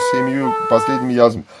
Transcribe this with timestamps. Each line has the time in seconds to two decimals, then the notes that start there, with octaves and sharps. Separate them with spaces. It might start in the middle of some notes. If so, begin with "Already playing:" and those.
Already playing: B4
0.43 A4